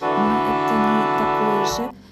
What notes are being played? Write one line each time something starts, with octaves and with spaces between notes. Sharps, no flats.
D3 E3 D4 F#4 A4 B4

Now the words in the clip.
но это не такое же,